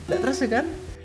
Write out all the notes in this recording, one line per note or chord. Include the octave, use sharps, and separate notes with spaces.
F4 F#4